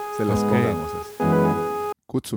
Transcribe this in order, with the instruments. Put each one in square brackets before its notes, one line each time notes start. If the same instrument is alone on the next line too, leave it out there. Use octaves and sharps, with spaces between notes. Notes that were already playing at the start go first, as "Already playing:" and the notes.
Already playing: [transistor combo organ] G#4
G#2 G#3 B3
F#2 E3 G#3 B3 G#4
B4
G#4